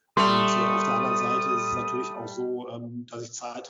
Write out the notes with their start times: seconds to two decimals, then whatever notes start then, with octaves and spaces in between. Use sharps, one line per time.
0.17 G3 A3 A4 C6 D#6 F7